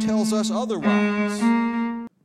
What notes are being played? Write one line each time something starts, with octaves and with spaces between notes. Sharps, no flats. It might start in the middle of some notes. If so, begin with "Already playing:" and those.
Already playing: A3
G#3
A#3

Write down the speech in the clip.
tells us otherwise.